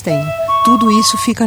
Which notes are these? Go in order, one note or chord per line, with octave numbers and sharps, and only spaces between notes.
E5
C#6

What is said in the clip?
tenham. Tudo isso fica